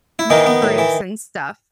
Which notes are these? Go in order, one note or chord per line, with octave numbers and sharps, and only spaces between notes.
E4
D#3 E3 D#4
B3
A2
E3